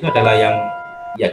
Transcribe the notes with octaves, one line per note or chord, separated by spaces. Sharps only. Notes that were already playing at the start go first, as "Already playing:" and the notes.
B5
F#5
F5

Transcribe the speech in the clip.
itu adalah yang ya